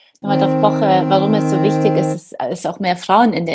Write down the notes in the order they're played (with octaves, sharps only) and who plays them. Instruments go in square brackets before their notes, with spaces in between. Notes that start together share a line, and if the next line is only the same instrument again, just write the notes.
[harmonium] D#3 C4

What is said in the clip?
nochmal darauf poche, warum es so wichtig ist, dass es auch mehr Frauen in der